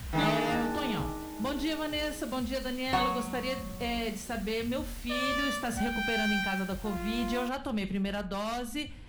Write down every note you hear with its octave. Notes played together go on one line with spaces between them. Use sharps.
D#3 G#3 D4
F#3 C#5 F#5
D5
G5
F4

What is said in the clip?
É, o Tonhão. Bom dia, Vanessa. Bom dia, Daniela. Gostaria é, de saber, meu filho está se recuperando em casa da Covid. Eu já tomei primeira dose.